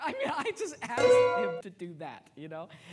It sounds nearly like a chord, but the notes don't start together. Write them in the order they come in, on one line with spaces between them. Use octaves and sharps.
F5 C#5 B4